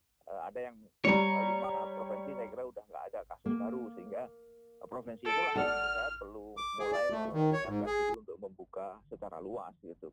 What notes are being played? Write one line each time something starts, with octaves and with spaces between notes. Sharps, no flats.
G3 C#5 A#5
A#3
A4 D7
D5 F#5 F6
D6
G#4
D5
A3
D#3
C#5
G#2
G#4